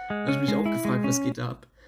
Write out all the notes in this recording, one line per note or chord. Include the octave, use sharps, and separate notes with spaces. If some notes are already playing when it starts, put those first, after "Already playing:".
Already playing: F#5
G#3
C#4
G#3
E4
G#3
C#4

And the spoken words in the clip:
habe ich mich auch gefragt, was geht da ab.